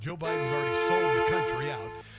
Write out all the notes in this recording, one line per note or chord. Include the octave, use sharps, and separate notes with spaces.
F4 A4